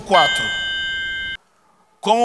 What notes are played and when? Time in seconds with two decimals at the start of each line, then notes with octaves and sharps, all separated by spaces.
0.14 G6 C7 F#7 G7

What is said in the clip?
4 como